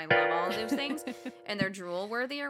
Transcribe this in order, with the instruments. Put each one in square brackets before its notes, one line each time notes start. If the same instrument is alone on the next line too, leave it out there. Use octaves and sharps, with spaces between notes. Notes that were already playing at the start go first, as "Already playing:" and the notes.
[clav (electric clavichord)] F4 A#4 B4 C#5 D5 G5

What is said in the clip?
I love all of those things and they're drool worthy or